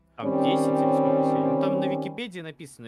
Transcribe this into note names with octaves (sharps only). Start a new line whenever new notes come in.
D#3 G3 C4 C#4 C#5